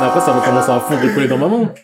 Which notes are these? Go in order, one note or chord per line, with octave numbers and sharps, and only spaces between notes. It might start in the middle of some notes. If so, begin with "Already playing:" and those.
Already playing: C4 D#4 F#4
A#4
F#4
F#4
A4